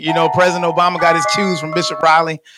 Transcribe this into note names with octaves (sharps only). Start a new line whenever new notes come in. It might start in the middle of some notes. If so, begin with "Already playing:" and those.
E5 F#5 A5 A#5
G#5 D6 F#6 B6
D#5 C#6 C7
D#5 C#6 E6